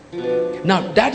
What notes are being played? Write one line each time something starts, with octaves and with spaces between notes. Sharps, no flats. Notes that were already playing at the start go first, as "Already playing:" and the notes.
F3
B2
D4
F3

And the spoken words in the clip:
Now, that